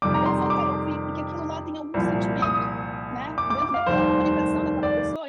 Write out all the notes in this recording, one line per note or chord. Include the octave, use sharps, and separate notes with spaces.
F2 C3 D#3 G3 D6
A#5
C6
D6
C2 A#2 F3
D#6
D6
D6
D6
F5
F1 D#2 D#3 G3 C5
D5